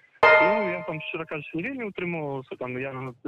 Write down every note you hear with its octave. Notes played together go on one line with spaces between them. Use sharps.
A#4 D#5 A5 C6